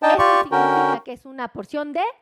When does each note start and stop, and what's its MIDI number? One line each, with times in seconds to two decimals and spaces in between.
0.03 0.14 62
0.03 0.14 63
0.03 0.14 75
0.03 0.14 79
0.03 0.14 81
0.19 0.41 65
0.19 0.41 67
0.19 0.41 74
0.19 0.41 85
0.52 0.93 50
0.52 0.93 61
0.52 0.93 66
0.52 0.93 70
0.52 0.93 79